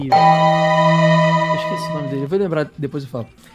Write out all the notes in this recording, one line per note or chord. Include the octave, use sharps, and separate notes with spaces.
E3 D#5 G5 B5